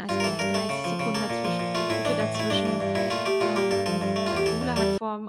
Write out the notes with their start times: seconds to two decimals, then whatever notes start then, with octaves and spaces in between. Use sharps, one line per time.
0.09 G2 F4
0.20 A#4
0.24 E3 A4
0.39 G2 A#4
0.54 A3 A4
0.69 C#3
0.84 F3
0.99 C#3
1.15 A#3 A4
1.30 A#2
1.45 F3
1.59 A#2
1.75 A3 F4
1.90 A2 E4
2.05 E3 D4
2.20 A2
2.35 A3 E4
2.50 G2 D4
2.65 E3
2.80 G2
2.95 A#2 E4
3.10 A3 F4
3.26 A3 G4
3.40 A#2 F4
3.56 A#3 G4
3.71 G2 A4
3.86 F3 A4
4.01 G2
4.16 A3
4.26 E2 F4
4.37 G4
4.46 E3 A4
4.61 E2
4.76 G3 A4